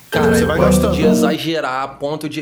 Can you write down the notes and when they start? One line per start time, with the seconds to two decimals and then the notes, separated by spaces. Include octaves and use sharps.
0.12 C2 F2 A#3 G#4 A4 G6
0.56 D#2 F#3 B3 F#4 C5 D6
1.02 F#3 A#3 D#4 E4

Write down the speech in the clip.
Cara, você eu vai gosto gastando. de exagerar a ponto de.